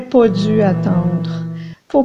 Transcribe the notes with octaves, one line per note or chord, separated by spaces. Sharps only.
A#2 E3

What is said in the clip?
pas dû attendre. Faut